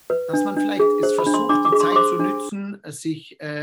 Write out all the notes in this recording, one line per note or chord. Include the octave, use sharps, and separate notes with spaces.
B4
D4
D4
G#4
C5
B5
D4
C6
D4 D6
D6
G#4
C6
C6
C5 D6
D4